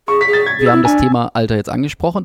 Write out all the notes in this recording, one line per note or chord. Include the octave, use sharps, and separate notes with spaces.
G#4 C#6
B6
G#4
A6
G#6
G#4
E6
E4
D4 G#5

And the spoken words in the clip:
wir haben das Thema Alter jetzt angesprochen.